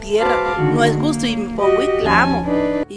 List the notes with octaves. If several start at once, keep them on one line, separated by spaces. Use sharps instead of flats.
F#4 B4 C5 F5 A5 D6
D3 D#3 F#4
A#3
F#4 G4 D#5
D#2 F3 C#4 G#5 A5
D4 D#4 B4 D5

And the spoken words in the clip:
tierra, no es justo y me pongo y clamo. Y